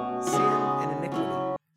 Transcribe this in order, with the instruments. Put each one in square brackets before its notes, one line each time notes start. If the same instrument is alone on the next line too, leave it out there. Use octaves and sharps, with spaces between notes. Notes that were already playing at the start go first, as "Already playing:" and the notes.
Already playing: [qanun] B2 A3 C#4
F#4
C#3 G#3 B3 D#4 G#4
F#3 C#4 E4